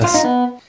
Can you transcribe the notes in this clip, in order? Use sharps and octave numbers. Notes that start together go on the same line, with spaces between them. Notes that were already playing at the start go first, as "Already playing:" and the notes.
F4
D#4
B3